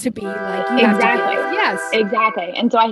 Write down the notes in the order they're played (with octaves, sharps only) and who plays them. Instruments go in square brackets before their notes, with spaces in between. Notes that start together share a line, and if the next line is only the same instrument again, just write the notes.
[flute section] E4 B4 G6 [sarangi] G4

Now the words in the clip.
to be like you have to Exactly. Yes. exactly and so i